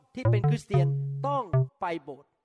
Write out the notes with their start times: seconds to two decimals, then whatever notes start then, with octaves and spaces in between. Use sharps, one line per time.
0.25 A2
0.28 A#2
0.44 D3
0.74 C#3
1.53 C3